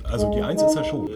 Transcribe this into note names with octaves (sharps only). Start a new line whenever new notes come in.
G#3
D#4